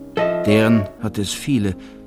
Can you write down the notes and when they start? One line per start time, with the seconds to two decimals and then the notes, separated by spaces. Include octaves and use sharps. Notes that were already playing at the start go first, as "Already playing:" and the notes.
0.17 F3 A4 D#5 E5
0.48 F#4 C#5